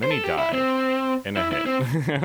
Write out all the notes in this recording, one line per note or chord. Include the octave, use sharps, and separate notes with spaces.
C5
A4
G4
E4
C4
E4
E4
C4